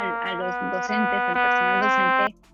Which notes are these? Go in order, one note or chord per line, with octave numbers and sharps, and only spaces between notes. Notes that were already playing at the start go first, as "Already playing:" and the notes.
Already playing: A#3
B3
B3
B3
C4